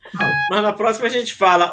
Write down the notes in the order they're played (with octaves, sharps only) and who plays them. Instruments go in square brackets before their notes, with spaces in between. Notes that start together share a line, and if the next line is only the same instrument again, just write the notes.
[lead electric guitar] G#5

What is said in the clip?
Mas na próxima a gente fala.